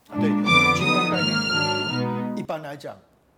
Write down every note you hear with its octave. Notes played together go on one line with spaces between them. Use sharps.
A#2 G#3 D4
F2 D3 F3 B3 D6
D3 F3 B3 D#4 D#6
G#2 D#3 A#3 F6
G#2 D#3 F#3 D4
B2 G#3 B3 D#4